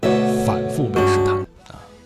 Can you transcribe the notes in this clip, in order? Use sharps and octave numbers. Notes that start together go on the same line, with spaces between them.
D2 B2 D3 C#5 E5
G2 G#3 C#4 F#4